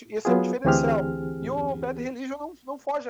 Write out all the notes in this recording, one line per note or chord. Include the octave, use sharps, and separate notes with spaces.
F#3 B3 F4 G#4
D2 E3 C4 G4 G#4 F6